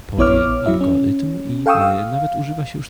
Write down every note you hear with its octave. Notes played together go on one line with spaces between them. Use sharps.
A#1 B3 E4 C#5 D6 F6
F#3 E4 E5
C#4
A4 F5 G5 C#6 D#6 E6
F5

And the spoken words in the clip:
powie algorytm i y, nawet używa się już